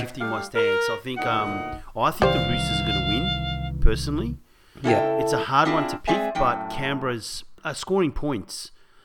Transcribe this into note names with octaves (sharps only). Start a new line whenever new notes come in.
G3 A3 G4 F5
A#4
D2 A#2 D#4 F#5
C2 D#3 E3 G3 C5 F5
C#3 E4 A4 G5
C4 D4 E4 F4 G#4
G#3 C4 G#4 D5 E5 G#5
F#2 A2 G5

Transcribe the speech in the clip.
shifting my stance. I think um, I think the Roosters are going to win. Personally, Yeah. it's a hard one to pick, but Canberra's are scoring points,